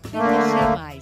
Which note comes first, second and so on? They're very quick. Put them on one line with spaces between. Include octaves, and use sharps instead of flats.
A3 A#3 D3